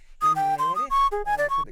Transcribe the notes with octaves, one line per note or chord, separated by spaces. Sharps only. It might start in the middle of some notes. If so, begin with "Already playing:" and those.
D#6
G5
C6
D#6
C#6
G#4
G#5
D5
C#6